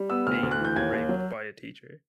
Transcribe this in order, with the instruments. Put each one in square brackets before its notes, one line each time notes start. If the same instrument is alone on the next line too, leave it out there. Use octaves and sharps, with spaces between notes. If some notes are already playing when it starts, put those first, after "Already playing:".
Already playing: [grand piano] G3
B3 E6
D2 F6
D2
F#6
E3
G6
D#2 G#6
D#2
F#3